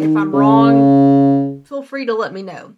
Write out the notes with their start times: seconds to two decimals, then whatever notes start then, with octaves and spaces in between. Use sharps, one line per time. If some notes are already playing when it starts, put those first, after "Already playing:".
Already playing: D#3
0.33 C#3